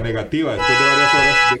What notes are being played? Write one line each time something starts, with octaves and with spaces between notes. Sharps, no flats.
B4 G#5 B5 E6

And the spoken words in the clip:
negativa después de varias horas de